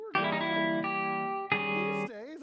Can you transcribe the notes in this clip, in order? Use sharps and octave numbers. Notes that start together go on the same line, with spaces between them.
E3 G3 A#3 G4
E4
D#4
E4
G4
D#3 G3 C#4 G#4